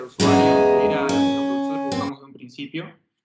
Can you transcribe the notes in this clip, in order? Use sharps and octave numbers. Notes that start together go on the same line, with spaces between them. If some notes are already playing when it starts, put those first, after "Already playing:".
E2 C#3 G#3 D#4
C#4
C4